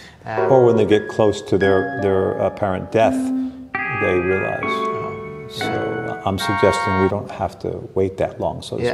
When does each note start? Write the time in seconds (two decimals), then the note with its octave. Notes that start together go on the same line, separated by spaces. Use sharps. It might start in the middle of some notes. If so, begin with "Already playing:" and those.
0.37 F#4 G4 A#4 C#5 B5
0.92 G#6
1.61 C#4 F5 G#6
1.99 D5 G#5
3.02 C4
3.75 G4 G#4
4.00 D3
4.31 F6
4.63 G3 A3 F#4 C#6
5.61 A3 E4 F#5
6.40 F5 G5 A#5 C#6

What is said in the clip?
Um, or when they get close to their their apparent death, they realise. Oh, so I'm suggesting we don't have to wait that long, so to yeah.